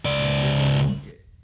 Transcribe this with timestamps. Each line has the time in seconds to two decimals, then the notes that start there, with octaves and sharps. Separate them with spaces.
0.05 C#2 D5